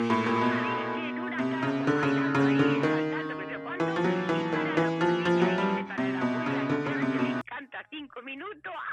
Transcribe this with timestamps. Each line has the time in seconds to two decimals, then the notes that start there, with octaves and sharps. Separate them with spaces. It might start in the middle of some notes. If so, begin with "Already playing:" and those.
Already playing: A#2
0.10 A2
0.26 A#2
0.41 B2
1.39 C3
1.63 C#3
1.87 D3
2.03 C#3
2.35 C#3
2.59 D3
2.83 D#3
3.80 E3
3.96 F3
4.04 F#3
4.29 E3
4.52 D#3
4.77 E3
5.01 F3
5.25 F3
5.42 F#3
5.58 G3
5.98 C3
6.21 B2
6.46 C#3
6.70 D3
6.86 C#3
7.02 C3
7.19 B2